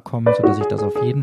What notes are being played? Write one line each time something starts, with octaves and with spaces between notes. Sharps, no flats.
B4 D5
F#4
G#4
G#4
G#4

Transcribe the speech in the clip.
kommen, so dass ich das auf jeden